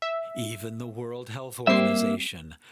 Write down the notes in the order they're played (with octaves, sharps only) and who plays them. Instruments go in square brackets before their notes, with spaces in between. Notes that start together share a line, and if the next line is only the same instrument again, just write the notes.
[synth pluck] E5
[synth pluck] G3 C4 C7 [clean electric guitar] A#3 E5